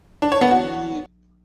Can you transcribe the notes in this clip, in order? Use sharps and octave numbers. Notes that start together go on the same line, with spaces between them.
D4
C#5
B3
F#4